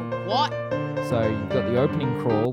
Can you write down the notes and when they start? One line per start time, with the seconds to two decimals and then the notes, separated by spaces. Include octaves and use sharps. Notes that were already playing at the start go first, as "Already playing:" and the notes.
Already playing: A#2
0.12 C5
0.31 A#2 C5
0.51 D5
0.71 D3 C5
0.97 C5
1.10 F#2
1.23 C5
1.51 G3 D5
1.77 C5
1.89 D3
2.03 A#4
2.29 D#4 G4